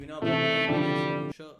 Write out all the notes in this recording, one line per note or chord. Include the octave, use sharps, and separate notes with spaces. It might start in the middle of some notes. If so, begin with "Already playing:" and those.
C3 E3 A3
D3 F3 G3